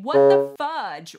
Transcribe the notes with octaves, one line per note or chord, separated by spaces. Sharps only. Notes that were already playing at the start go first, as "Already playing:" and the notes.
C#3